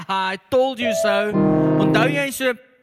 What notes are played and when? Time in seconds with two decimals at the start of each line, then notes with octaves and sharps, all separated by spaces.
0.82 D5 E5
1.32 C3 D#3 G3 F4